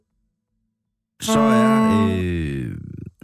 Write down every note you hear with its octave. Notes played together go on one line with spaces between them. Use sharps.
A3